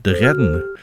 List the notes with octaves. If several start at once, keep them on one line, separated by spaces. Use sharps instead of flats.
A4 C5
F#4 F6
A4 C5
G4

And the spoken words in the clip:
de redden